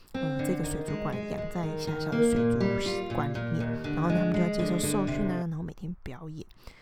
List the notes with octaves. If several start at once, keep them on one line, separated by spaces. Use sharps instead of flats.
C4
D3
D#3
G#3
G#3
G#3
D#3
D#3
A#3
A#2
G3
F4
A#2
A#2
D#2
D3
G#3
G#3
D3
D3
C3